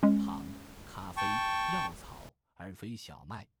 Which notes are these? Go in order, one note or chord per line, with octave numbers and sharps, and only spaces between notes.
G#3 C#4
G5 A5 C#6